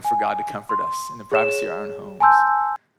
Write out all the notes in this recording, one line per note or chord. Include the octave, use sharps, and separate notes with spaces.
G#5
C6
G#4 C#5 E7
G#5 A5 C6 E6 G6